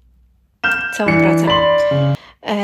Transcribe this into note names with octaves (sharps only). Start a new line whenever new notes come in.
F6 G6 E7
E3 D4 C#7
D5 B5 C6 F#7
C#3